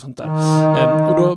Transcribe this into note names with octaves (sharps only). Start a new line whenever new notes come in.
D#3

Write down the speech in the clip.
sånt där. Eh, och då